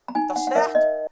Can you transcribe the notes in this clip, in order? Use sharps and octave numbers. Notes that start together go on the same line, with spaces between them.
A#5
D#4 G#5
F#5
F#5
A#4 C#5 E5
D#5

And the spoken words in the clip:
tá certo?